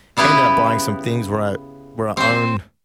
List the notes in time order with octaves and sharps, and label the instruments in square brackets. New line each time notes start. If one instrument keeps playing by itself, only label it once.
[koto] C#3 B3 E4 G4 B4
C4 C5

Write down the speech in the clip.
ended up buying some things where I where I own